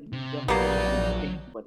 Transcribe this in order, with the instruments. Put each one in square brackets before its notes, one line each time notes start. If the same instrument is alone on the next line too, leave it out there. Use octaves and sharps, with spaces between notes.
[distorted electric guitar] C3
[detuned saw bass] A#1 [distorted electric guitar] F#3 [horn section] G3 D#4 [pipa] A#3 B3